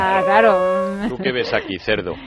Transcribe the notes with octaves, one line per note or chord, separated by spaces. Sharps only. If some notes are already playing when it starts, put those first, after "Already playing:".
C#5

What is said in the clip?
sí. claro. ¿Tú qué ves aquí, cerdo?